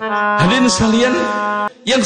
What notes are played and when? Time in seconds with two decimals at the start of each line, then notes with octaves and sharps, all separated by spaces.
0.01 A3
0.09 G#3
0.45 F#3
0.80 G#3